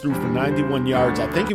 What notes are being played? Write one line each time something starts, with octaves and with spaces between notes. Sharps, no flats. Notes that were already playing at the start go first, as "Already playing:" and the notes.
Already playing: C5
E2 C3 G3 D4
C5
D2 D3 A3 D4
B4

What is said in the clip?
threw for 91 yards. I think he